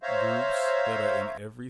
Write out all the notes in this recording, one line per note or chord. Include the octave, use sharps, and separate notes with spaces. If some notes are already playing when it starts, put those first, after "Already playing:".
C5 C#5 E5 F5 A#5